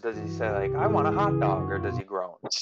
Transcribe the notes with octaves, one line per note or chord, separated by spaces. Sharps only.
G2 E3 F#4
C2 C3 D#3 G4
G#2 E3 G#4
D2 C#3 E3 G#4
F#2 D#3 F#4
B2 F4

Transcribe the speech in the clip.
Does he say like "I want a hot dog" or does he groan?